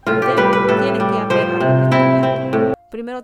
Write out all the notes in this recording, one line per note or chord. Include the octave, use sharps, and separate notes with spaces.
A2 F4
G4
G3 B4
B4
A2 A4
G3
F3 C5
C3
C4 E4
C4
A2